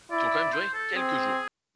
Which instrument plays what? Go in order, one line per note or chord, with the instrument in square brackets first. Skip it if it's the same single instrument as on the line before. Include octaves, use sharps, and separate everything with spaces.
[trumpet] E4 [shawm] D5
[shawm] C5
A4
[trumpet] C4 [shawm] G#4